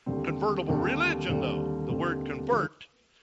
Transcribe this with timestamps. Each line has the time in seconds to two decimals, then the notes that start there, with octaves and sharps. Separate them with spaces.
0.06 D#2 D3 G3 C4
0.68 D#2 D3 G3 C4
1.29 D#2 D3 G3 C4
1.90 D#2 D3 G3 C4
2.50 D3 F3 G#3 C#4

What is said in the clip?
convertible religion, though. The word convert,